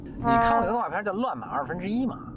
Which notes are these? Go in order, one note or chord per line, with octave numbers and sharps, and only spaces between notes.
A#3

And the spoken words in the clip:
你看过一个动画片叫《乱马二分之一》吗？